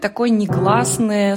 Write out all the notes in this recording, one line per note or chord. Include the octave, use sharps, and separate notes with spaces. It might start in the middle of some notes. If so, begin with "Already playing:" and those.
D2 C3 F#3